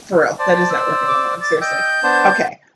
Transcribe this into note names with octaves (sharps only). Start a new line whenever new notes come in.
C5 D5 A5
E6
D6
D6 A6
D#5 G5 E6 G6
B3 D4 C5 A5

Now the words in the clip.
For real. That is networking 101. Seriously. Okay.